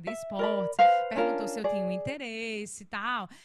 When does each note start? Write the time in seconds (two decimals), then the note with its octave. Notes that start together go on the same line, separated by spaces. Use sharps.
0.07 E5
0.39 A#4 D5 B5
0.79 B4 C5 F5
1.15 C#4 D4 F4 A#4
1.64 G#4 D5